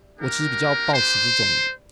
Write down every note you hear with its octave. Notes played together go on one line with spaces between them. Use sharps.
A#3 D4 G4 A#4
C5